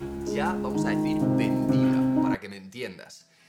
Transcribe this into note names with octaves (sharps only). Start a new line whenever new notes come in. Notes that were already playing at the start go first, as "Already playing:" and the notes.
Already playing: C#2
G#3
D#3
C3
C3
D#4